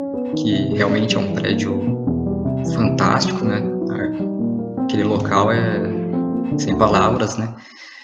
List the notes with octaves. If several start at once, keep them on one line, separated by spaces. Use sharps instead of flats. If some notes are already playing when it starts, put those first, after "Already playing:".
Already playing: C#4
B3
D#3
C3
G#3
D4
G3
E3
A#3
B3
B2
E2
G3
C3
E3
C3
G3
F#3
B3
F#3
E4
D#4
G3
A#2
A#3
C4
D#3
G#2
G3
F3
A3
F3
C4
A#3
D3
D2
F#3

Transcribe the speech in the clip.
que realmente é um prédio fantástico, né? Aquele local é sem palavras, né?